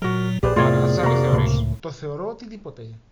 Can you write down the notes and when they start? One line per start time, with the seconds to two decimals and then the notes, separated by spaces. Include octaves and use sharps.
0.02 A#2 F#3 F#4 A#4
0.43 A#1 G4 G#4 B4 C5 D5
0.56 F2 A2 C3 B3 F4 A#4 C#5
1.03 C3 A#3 F#4 A#5
1.32 C#2 A2